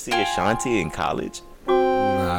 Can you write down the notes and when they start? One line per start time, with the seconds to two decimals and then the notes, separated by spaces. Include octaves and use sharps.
0.11 F4 G5 G#5
1.68 C4 F#4 G5 D6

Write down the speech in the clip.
see Ashanti in college? Nah,